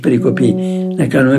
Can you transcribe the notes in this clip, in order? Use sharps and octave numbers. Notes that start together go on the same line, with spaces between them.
F#3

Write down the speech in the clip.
περικοπή, να κάνουμε